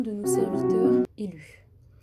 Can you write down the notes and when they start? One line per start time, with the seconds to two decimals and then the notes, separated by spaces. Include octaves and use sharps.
0.23 C3 F#4
0.34 G4
0.39 F#3
0.44 F#4
0.52 C3 E4
0.60 F#4
0.69 F#3
0.84 B2